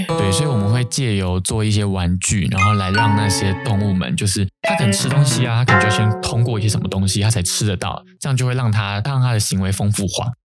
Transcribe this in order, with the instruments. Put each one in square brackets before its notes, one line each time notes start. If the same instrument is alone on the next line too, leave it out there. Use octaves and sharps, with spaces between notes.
[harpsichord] E3
[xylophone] D#6 C7 D#7
[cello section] C3 C#4 A4 [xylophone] A#5 F#6
[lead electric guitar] E5 G#5
G3
B1
D3
A#2 E3
[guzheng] F#3 A4 C5 F5